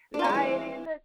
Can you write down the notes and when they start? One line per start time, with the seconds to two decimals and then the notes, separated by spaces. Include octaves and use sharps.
0.14 D4
0.19 F4
0.24 C#4
0.29 G#3
0.35 E3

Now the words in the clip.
light in the